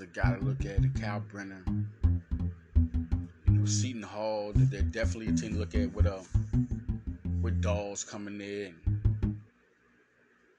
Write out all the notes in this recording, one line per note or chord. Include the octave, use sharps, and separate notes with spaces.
B2
C3
D3
C3
A2
G#2
F2
E2
F2
E2
E2
F2
G#2
C3
E2
F2
E2
F2
E2
F2
A2
B2
A2
A2
F2
F2
G#2
A2
G#2